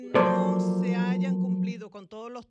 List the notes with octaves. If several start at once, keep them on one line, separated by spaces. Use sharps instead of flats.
F3 F#3 A#3 A4 C5 D5